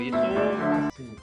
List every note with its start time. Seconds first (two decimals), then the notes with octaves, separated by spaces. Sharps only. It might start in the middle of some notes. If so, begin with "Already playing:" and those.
Already playing: B3
0.12 D2 E5
0.36 D2 D5
0.60 D3 E5
0.72 A5